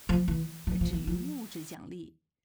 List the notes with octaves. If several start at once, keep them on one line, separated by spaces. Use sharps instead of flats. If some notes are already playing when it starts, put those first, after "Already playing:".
F3
E3
F#3
F3
E3
F3